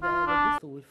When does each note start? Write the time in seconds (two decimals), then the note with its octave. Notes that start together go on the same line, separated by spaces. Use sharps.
0.03 F4
0.27 D4